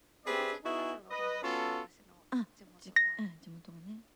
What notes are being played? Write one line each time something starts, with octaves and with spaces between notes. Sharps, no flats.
C4 G4 G#4 B4 D5 E5
B3 D#4 E4 F#4 G#4
B4 D#5
B3 C#4 F4 F#4 A4
A#6